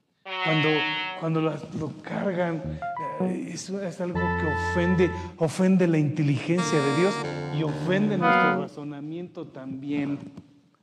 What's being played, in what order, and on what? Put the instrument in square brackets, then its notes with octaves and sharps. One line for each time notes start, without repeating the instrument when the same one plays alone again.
[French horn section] F#3
[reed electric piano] D#2
F5
B5
F#3
[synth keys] F2 A5 B5 [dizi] A4
[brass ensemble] D3 [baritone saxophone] A#3
[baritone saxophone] F2
D#2
[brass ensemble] F#3 A#3 [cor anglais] B3 [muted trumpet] F5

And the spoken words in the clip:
cuando, cuando lo, cargan. Eh, eso es algo que ofende, ofende la inteligencia de Dios y ofende nuestro razonamiento también.